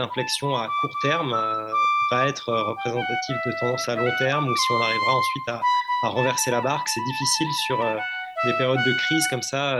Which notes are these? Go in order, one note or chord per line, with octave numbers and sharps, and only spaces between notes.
B5
A5
B5
D6
D6
E6
D6
D6
G5
G5
F#5
E5
E5
F#5
D6
D6
C6
B5
B5
A5
B5
A5
B5
A5
B5
A5
B5
A5
B5
A5
B5
A5
B5
A5
F#5
E5
F#5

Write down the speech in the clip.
inflexion à court terme va être représentative de tendance à long terme ou si on arrivera ensuite à, à renverser la barque. C'est difficile sur des périodes de crise comme ça,